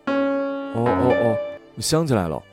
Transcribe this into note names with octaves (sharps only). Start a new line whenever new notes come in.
C#4
F#2
D5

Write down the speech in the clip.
哦哦哦，我想起来了。